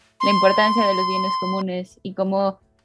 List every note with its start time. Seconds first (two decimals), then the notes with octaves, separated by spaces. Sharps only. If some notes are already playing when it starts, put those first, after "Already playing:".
0.20 C6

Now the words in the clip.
la importancia de los bienes comunes y cómo